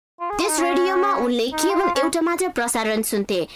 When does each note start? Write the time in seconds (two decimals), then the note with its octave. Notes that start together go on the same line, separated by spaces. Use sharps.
0.20 F4
0.30 G#4
0.40 F4
0.49 D#4
0.59 C#4
1.52 D#4
1.70 F4
1.82 F4
1.95 C#4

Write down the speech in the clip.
त्यस रेडियोमा उनले केवल एउटा मात्र प्रसारण सुन्थे